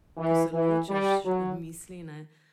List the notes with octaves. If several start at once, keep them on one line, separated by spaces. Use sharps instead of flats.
E3
E3
G3
F#3